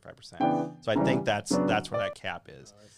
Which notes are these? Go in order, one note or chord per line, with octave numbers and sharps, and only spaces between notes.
C#3 E3 B3 D4 G5
C#3 E3 G3 A#5
C#3 F#3 B3 D4
D5